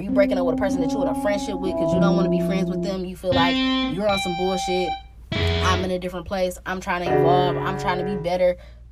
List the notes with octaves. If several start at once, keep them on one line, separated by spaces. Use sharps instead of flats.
C4
C#4
E4
F3
C4
G5
E4 G#4
C#3 D4 F#4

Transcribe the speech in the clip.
you breaking up with a person that you're in a friendship with because you don't want to be friends with them, you feel like you're on some bullshit. I'm in a different place. I'm trying to evolve. I'm trying to be better.